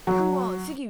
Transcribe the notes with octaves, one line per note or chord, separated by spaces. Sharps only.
F#3